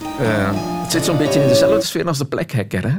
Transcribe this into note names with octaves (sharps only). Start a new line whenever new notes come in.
D#4 G5
F#2 D#3 D4 E5
F3 G#5
D3 E3 F4 D5 D#5
A2 E3 C#4 G4 C#5